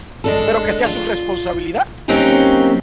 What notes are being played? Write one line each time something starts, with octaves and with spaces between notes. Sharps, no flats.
G#3 D4 A4
F4
F#3 A#3 C4 C#4 D#4 G4